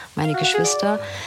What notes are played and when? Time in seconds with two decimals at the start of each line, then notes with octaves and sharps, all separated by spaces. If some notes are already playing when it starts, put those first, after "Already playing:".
0.24 F5
0.34 F#4
0.44 F#5
0.54 G#4
0.64 D5